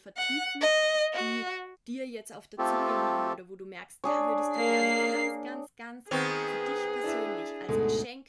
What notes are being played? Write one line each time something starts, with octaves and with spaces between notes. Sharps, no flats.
F#5
D#5
F#4
A3 C4 F4 G4 A4
D4 G#4 C#5
A#3 C7
D#3 B3 C4 G#4 C#6 G#6 F7
D4 E4 E5
D2 G#2 B2 A4